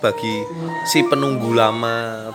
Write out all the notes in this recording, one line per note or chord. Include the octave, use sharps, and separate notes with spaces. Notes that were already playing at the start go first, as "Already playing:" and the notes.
A#4
B4
E3
A#5
F4
D6
G#3
A#4
C#6
A6